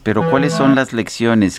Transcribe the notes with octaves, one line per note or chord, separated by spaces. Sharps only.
E3
E3
A3